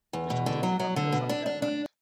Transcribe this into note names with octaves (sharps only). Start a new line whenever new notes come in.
E2
B2
D3
F#3
F#3
D3
B2
D4
D4
D4